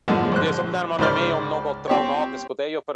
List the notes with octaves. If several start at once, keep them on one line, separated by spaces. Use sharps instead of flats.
F#2 A2 D3 F3 G#3 D4
A#1 C5 F#6
C#2 G#2 C5 D5 F6
C4 G4 C#5